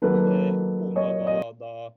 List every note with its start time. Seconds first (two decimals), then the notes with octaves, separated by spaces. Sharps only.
0.02 D#3 F#3 A#3 A4 B4
0.96 C#5 D#5
1.27 D#5